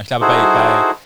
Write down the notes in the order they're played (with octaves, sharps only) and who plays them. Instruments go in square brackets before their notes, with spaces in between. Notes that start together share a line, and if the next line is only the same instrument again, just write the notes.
[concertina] D#4 E4 F#4 G#4 A4 C5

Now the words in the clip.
Ich glaube, bei, Mhm. bei,